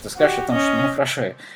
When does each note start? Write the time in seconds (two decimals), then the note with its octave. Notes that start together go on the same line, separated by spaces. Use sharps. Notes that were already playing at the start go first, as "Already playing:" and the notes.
0.16 F#4 G4
0.52 C#4 D#5